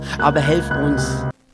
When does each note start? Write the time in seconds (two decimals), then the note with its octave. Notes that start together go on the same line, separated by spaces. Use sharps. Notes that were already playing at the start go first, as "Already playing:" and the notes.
Already playing: C#2
0.19 A#3 F#6
0.36 G#6
0.45 C#2 F#6
0.71 C#2 F#6
0.98 C3